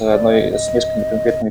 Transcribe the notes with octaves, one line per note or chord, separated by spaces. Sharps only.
D5
D#5
D#5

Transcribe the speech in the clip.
одной, с несколькими конкретными